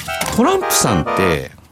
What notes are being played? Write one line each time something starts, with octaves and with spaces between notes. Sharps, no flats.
E5 F#5 G5 E6 F6
C5
G4 B4 C#5
F4 G4 G#4 A#4 D#5
C4 D4 F#4 G5 F#6
A3 B3 F4 A#4 D5 D#5